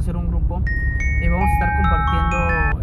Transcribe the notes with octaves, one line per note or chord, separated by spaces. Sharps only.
A#6
C#7
G#5
G6
E6
C#6
D#7
A6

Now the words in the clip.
hacer un grupo y vamos a estar compartiendo